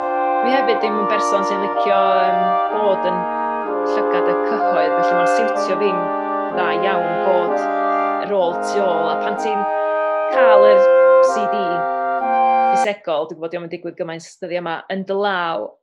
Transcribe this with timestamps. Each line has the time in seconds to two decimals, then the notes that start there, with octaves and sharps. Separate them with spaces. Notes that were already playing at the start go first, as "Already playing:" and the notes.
Already playing: D4 F4 C5 G5
0.78 D4 F4 A#4 D5
1.74 D#4 G4 D5 F5
2.69 A#3 D#4 G#4
3.64 G3 D4 F4 G#4 C5
4.59 D4 G4 C5 F5
5.54 G#3 D4 G4 D5
6.50 G#3 C4 F4 G#4
7.45 G#3 D4 G4 D5 F5
8.40 G#3 C4 D#4 A#4 F5
9.35 D#4 G#4 D#5 G5
10.30 C4 F4 C5 F5
11.25 C4 G4 A#4 F5
12.20 A#3 F4 C5 G5